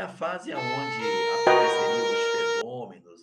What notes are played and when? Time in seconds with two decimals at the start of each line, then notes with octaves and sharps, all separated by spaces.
0.56 A4
1.01 A#4
1.47 F#4 B4 D#5 G5 A#5